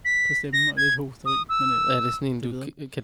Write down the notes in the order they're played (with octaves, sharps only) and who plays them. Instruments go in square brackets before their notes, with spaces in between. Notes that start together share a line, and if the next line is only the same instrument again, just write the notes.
[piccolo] B6
A#6
G#6
D#6
E6